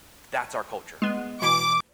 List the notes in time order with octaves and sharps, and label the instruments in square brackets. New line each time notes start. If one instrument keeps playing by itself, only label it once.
[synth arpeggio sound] G#3 B3
[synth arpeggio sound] B2 E3 D7 [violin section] D6